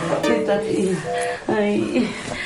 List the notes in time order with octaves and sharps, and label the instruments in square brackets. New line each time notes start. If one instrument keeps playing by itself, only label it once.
[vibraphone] G3 A4 [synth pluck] D#4 D5
[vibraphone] B4 D#5 F5